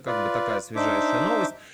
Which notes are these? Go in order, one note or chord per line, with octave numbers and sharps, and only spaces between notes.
F4 B4 D5
D4 D#4 C5 E5 D6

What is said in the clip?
как бы такая свежайшая новость.